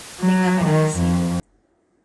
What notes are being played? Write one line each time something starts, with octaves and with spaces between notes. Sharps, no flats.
F#3
D#3
F2